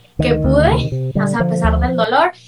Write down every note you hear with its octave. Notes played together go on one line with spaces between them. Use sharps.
D2 D#3
D2
C3
C3
D3 G3
D3 F3
D2